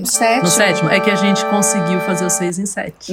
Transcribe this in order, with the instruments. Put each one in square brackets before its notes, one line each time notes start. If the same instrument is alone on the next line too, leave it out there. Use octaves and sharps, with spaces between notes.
[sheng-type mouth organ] A3 D5 G5